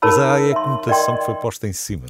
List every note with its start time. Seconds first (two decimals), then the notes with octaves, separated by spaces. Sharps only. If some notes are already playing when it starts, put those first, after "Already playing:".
0.02 D#4 A#4 C#5 A5 B5 E6
0.52 E5 C6
0.88 A#4 D5 D#5 G5 C6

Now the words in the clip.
Pois há é a conotação que foi posta em cima.